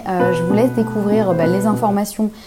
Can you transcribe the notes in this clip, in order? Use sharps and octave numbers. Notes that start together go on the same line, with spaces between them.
B2 B4
B2
A3
B2
C5
B2 B4
B2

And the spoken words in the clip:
Euh, je vous laisse découvrir bah, les informations